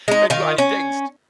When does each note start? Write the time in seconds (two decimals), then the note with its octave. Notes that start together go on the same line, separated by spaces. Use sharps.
0.08 G#3 D#4
0.30 D#3 F4
0.58 C#4